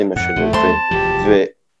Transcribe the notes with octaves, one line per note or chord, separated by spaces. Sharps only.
F2 G#2 F#5
A#1 D3 A3
D#2 G3 C4 A5 C6
E1 D2 F3 G4